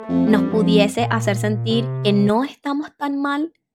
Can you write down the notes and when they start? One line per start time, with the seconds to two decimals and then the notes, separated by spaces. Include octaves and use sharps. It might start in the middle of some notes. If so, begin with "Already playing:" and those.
Already playing: A3
0.09 F2
0.27 F2 G3
0.45 G2
0.52 F3
0.63 F2
0.98 A#2
1.70 C3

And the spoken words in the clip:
nos pudiese hacer sentir que no estamos tan mal,